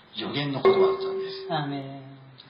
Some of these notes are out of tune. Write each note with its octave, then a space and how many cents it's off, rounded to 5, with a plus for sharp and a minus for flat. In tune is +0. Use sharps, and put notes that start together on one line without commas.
G4 -40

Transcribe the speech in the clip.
予言の言葉だったんです